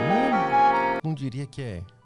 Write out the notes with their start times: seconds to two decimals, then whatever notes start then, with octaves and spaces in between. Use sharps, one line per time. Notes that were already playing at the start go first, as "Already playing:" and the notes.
Already playing: A#2 G3 A#3 D#4 G#4
0.09 G5
0.30 C3 F3 A#3 C#4 G5
0.51 G#5
0.72 A#5